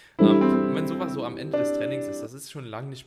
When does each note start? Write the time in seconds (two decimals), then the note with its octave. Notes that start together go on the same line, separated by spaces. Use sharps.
0.19 E3 G3 D4 E4 A4 C5
0.30 E4
0.41 C4
0.53 C4
1.53 D4